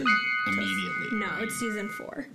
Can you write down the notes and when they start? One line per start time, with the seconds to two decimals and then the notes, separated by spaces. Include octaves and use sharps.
0.06 D#6 F#6 C7 C#7